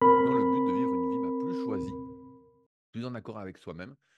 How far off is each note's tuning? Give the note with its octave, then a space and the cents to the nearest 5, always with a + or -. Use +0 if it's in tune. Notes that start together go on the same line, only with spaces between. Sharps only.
C4 +0 A#4 +0 B5 +0